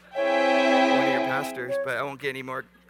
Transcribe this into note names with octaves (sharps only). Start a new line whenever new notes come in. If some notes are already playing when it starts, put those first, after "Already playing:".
C4 E4 G#4 C#5 E5 G5
C#5